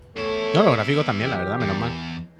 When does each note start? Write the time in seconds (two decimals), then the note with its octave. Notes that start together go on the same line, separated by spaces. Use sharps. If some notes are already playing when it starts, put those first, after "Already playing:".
0.17 E2 A3 E4 A4 C#5
1.20 A#2 E3 G4
1.61 E2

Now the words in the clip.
No, los gráficos también, la verdad, menos mal.